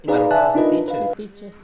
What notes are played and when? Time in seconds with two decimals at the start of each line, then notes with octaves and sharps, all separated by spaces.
0.08 D#4 G#4 B4 D5 F5 A#5
0.31 D5 E5 G#5 A5 F#6
0.55 D4 D#4 F4 A#4 B4 D#5
0.88 B4 F5